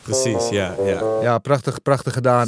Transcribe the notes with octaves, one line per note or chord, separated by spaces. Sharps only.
C3
A#2
G2
A2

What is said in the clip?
Precies, ja, ja. Ja, prachtig, prachtig gedaan.